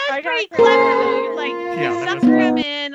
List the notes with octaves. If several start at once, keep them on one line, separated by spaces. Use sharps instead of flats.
C#4 G#4 A#4 C5
F4
B3 D#4